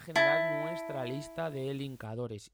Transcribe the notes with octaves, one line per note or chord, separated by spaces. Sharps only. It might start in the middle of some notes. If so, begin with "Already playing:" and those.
E4 A5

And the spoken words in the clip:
generar nuestra lista de linkadores